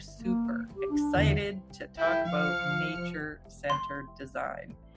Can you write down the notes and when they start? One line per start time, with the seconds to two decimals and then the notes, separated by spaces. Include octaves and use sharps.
0.19 A#3
0.76 G4
0.89 D4
1.14 E2 D3
1.98 E4 G5
2.25 F3 F5 F6 C#7
3.70 C6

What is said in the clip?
super excited to talk about nature centered design